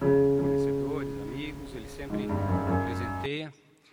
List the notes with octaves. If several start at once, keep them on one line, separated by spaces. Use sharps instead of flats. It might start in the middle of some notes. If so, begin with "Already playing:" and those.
C#3
C#3
G#2
G2
F#2
F#2